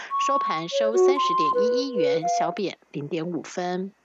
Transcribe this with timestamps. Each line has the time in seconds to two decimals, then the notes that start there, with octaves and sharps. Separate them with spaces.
0.11 C#6
0.72 C#5
0.93 F#4
1.16 C6
1.54 B4
1.94 B4
2.22 F5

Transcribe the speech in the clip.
收盘收三十点一一元，小贬零点五分。